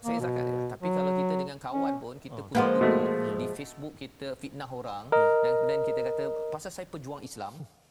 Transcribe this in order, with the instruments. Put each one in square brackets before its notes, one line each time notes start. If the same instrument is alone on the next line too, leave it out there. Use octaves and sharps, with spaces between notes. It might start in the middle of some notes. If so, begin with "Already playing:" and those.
[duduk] A#3
B2
F#3
C#4
[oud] F3 G#3 A#3 [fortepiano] B4 F5 F#5
[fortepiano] B2 A3
[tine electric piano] A#4 D#5